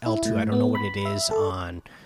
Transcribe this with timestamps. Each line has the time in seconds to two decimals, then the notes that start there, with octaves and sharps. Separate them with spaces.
0.06 E4
0.25 A2
0.52 B3
0.75 B5
1.05 E5
1.31 A4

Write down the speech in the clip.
L2. I don't know what it is on